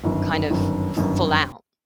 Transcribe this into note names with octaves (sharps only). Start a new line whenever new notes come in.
G1 F#2 D#3
G1 F#2 D#3
G1 F#2 D#3